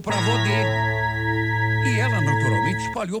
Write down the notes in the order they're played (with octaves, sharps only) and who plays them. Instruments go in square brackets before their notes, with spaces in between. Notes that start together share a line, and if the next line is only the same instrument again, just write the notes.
[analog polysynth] A2 A#5 G#6 B6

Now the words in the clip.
para a avó dele. E ela, naturalmente, espalhou